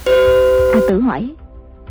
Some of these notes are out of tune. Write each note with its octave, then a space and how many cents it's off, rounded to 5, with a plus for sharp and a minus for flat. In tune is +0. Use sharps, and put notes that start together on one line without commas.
G4 -30 C5 -40